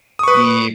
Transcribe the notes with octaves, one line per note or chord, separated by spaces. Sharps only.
B4 C#6 D#6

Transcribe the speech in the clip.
Y